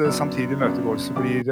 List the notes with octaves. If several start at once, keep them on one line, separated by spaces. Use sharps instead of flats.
F#2 C#3 F#3 B3 D4 E6
F#2 C#3 F#3 B3 D4
D2 C#3 G3 D6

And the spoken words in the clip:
uh, samtidig møtegåelse blir,